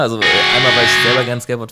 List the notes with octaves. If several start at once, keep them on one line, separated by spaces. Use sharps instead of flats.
F#4 G#4